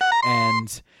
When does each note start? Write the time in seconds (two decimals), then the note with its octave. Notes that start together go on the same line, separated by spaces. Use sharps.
0.01 F#5
0.12 A#5
0.23 C6